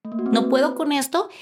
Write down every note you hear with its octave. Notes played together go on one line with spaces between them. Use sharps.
A3
A#3
F#4
C4
B4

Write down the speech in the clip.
No puedo con esto.